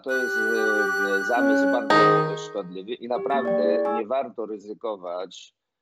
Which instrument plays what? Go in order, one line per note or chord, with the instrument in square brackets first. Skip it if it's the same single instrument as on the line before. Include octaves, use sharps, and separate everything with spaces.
[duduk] G4 [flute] F#6
[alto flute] C#4
[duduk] D#3 [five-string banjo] D#4 [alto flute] G#4
[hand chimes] G4
A#3 C#6 A6
D5 G5
E4 G#4
G#5 C#6 E6